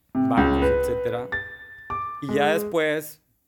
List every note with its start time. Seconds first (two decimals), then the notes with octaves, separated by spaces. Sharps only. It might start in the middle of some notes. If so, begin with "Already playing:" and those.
0.15 C3
0.37 C#2
0.62 B4
1.32 A6
1.90 D6
2.29 G#3